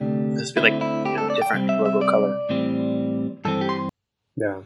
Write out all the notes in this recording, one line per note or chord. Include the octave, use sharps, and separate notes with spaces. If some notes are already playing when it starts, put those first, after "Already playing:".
Already playing: D2 C3 A3 D4 G4
D2 D3 C4 E4
E4
G4
A4
D5
G5
C3 G3 C4
E5
E5
D5
A2 E3 G3 C4
G2 E3 C4 A4
G4
C6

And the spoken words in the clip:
Just be like you know a different logo color. yeah,